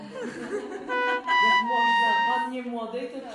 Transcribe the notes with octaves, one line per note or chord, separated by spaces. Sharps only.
B4
B5
A#5